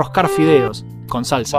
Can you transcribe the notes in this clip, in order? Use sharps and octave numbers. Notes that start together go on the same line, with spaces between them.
G4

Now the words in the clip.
fideos con salsa.